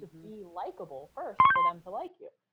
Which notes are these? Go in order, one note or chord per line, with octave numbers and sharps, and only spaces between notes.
C6
C#6
G6
C6